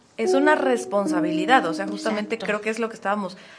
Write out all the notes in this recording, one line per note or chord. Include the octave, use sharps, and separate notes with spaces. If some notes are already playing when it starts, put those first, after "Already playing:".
F#4
D#4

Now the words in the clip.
Es una responsabilidad, o sea, justamente Exacto. creo que es lo que estábamos